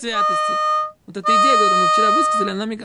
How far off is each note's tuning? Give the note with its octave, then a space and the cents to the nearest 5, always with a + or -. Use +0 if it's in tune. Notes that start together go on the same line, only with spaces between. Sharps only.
D#5 -25
D#5 -10